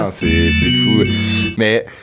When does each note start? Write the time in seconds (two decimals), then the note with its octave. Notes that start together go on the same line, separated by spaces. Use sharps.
0.21 E2 D3 F#3 A3
0.62 C3 F#3 B3 F#4
1.03 G2 F#3 A3 E4